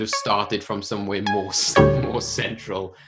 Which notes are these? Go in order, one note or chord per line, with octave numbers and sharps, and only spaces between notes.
C#5
G#5
D2 A2 G3 C#5 G6